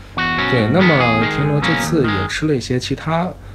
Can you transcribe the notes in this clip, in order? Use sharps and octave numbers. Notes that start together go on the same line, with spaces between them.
E2 F#4
B2 F#3 C#4
G#2
D#3 G#3 B3
E2 G#4
D#3 G#3
C#2
B2 F#3 A#3 C#4
D#2
D#3 G#3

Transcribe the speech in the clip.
对，那么田螺这次也吃了一些其他